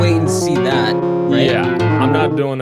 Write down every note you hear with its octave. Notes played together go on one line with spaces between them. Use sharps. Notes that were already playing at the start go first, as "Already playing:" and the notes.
Already playing: G#2
E3
F#3
F3
C3 F#3
C#3 F3
F3
F3
C3
B2
A2 F3
D#3
C3
C#3
F3
D#3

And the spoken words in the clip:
wait and see that, right? yeah, I'm not doing